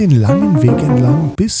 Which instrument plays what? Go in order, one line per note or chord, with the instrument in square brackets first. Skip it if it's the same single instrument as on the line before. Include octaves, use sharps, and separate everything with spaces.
[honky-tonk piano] C#4
D4
D#4
D2 C#3 F3 A#3
B3
D4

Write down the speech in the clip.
den langen Weg entlang, bis